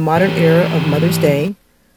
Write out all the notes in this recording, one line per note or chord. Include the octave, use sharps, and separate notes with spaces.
E3 G4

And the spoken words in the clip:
modern era of Mother's Day,